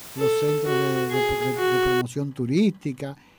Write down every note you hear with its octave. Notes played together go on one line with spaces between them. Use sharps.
A4
F#4
G#4
F#4